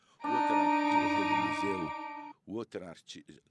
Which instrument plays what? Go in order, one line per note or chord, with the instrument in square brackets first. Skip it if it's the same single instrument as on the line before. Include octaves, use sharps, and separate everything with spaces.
[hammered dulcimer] D4 [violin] D#4 D7 [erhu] A#5